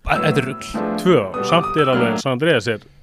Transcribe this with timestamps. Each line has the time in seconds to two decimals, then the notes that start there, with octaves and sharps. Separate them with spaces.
0.15 A2 F#3 B3 E6
0.74 A2 F3 G#3 B3 D4
1.34 B2 G3 B3 D#6
1.49 D6
1.64 D#6
1.78 E6
1.93 A2 F#3 A#3 D4 F6